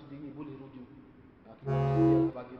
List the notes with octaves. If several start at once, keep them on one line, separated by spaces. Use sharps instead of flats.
D2 C#3
E4